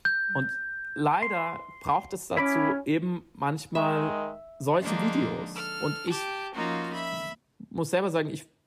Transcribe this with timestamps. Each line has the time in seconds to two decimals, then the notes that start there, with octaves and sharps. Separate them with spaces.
0.05 G6
1.22 C6
2.37 C#4 E4 B5 D6
3.75 D#3 G#3 E5
4.80 D3 F3 G#3 A#3 D4 D#4
5.54 A4 F6
6.09 G4 G5 A5
6.54 F3 A#3 C#4 D#4 F4 F#4
6.94 E5 B5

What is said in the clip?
Und leider braucht es dazu eben manchmal solche Videos. Und ich muss selber sagen, ich